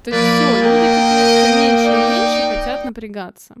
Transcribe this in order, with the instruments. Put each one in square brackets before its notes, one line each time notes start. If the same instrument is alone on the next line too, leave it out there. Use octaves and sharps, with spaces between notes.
[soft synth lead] F3 [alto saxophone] A#3 [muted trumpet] B4 [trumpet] D5
[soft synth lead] A#4 [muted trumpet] D#5 [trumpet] G5
[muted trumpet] D#4 [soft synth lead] D5